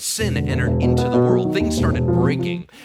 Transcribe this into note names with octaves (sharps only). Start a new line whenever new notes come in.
E1
D3
E1
E1
B2
B3
B2
F#3
D#3
D#2
E1
E1
F3
C3
F3